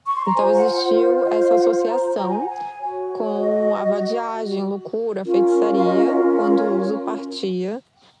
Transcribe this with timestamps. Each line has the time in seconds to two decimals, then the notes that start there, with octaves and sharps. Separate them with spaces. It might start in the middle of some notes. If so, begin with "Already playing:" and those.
0.07 C#6
0.15 C6
0.25 A#5
0.35 F4 C5 G#5
0.55 F#5
0.76 F#5
0.97 F5
1.23 D#5
1.26 F5
1.46 F5
1.57 F#5
1.88 A#5
2.18 A#5
2.29 G#5
2.38 F#5
2.49 G#5
2.79 F#4 C#5
3.34 C#5
3.40 D#5
5.24 C#4 F4 A#4
5.78 F5
5.84 D#5
6.46 C#5